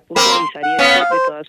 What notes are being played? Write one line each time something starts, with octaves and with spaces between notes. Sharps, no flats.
A#3 C4 B5
C6
F#5
B3 C#4 F5
F5
F5
C5